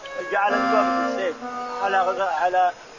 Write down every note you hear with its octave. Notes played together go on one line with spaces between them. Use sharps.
C#5
A#3 C4 D5 F5
B3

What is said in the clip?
وجعل ذبابه السيف. على على